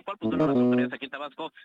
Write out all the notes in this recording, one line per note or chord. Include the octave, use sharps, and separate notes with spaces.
A2
F2
D#3
C#3
B2